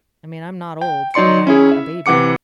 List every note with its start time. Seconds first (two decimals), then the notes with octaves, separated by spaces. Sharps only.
0.81 G5
1.14 F#3 D#4 D5 C6 C#7
1.47 C#4 E4 G#4
1.71 E5
2.06 C3 E3 F#5 D6 C#7